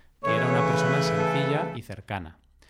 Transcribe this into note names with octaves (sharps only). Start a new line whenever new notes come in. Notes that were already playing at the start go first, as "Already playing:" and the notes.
C#3 E3 A3 C#5
B4
A4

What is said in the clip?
que era una persona sencilla y cercana.